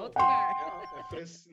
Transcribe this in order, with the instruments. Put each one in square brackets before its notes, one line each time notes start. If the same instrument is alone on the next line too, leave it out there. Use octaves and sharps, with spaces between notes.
[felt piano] F#5 G5 C6